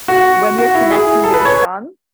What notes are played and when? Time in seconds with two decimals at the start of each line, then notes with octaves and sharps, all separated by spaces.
0.08 F#4
0.59 F#4
0.74 E4
0.91 G#4
1.24 A4
1.34 B4
1.45 C#5